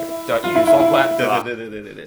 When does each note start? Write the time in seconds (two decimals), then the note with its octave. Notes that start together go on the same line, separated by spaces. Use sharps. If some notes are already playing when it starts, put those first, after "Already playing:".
Already playing: E4
0.44 F4
0.55 E4
0.67 E4
0.80 E4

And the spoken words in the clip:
对啊，一语双关， 吧？对对对对对对对。